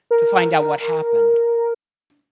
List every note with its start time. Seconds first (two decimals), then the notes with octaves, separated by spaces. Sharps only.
0.11 A#4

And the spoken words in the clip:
to find out what happened.